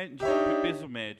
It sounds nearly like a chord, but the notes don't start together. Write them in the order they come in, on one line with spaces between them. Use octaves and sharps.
G4 E5 C#5 D#4 D4